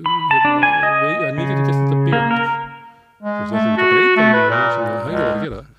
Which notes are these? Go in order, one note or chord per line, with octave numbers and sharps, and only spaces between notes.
B5
A5
D4
G#5
D#5
C#3
A#3
A#4
G#3
A3
F#4
A3
B4
A#2
A#2
C#2